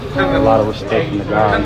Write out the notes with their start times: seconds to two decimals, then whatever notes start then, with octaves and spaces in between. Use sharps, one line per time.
0.15 C#4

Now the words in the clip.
a lot of respect from the guys.